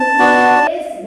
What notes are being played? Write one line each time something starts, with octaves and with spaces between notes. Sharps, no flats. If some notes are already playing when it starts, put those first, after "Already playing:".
Already playing: A5
B3 D4 F#4